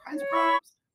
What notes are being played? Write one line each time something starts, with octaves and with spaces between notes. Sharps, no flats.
C#5
E4 B5 C#6